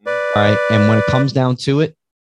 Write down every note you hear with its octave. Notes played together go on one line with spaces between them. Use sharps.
B4 D5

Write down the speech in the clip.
All right. And when it comes down to it,